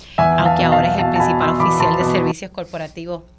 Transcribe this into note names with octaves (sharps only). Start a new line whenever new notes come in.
E2 E5 G#5
E2
F5 A5
B2
F5 A5
B2
B2 F5 A5
A5
B2 G#5 B5
B2 C6 E6
E2 B5 D6
E2 A5 C6
B2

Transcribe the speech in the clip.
aunque ahora es el principal oficial de servicios corporativos